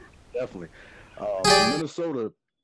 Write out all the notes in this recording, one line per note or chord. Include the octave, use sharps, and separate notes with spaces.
G4 G#4 D5